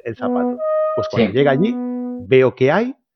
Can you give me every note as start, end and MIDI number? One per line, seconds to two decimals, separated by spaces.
0.20 0.51 59
0.59 1.06 75
1.37 2.24 59